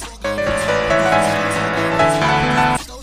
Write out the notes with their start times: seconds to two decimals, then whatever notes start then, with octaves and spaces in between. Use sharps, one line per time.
0.24 G#2 C#5
0.38 D5
0.46 A1 C#5
0.68 A1 B4 D5
0.90 E3 C#5 E5
1.06 F#5
1.12 G#2 E5 G#5
1.34 A1
1.56 A1
1.77 E3
1.92 A5
1.99 D3 E5 G#5
2.21 D2 B5
2.28 F#5 A5
2.43 B3
2.57 F#5 A5